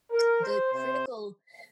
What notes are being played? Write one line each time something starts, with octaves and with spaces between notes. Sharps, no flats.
A#4
C5
C3 C5